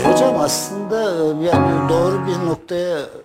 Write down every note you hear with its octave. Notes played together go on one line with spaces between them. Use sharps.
D#3 F#3 B3 D#4 G#5
F#2 C#3 F#3 C#4 G#5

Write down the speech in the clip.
hocam aslında e, ya, doğru bir noktaya